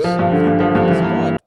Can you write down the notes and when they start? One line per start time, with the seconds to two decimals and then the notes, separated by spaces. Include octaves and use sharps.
0.04 F3
0.19 G2
0.33 D3
0.47 G2
0.60 F3
0.75 G2
0.90 E3
1.04 A#3